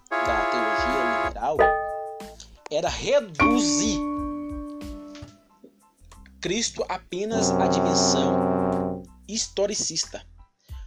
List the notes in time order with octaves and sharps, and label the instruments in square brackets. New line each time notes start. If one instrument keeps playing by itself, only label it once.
[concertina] E4 F4 G#4 C#5
[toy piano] A4 D#5 G5
[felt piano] D4 C#6 D7
[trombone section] F#2 C3 C4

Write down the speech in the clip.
da teologia liberal era reduzir Cristo apenas à dimensão historicista.